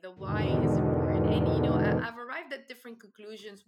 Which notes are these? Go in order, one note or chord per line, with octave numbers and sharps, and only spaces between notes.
E2 G#2 B2 D3 D#3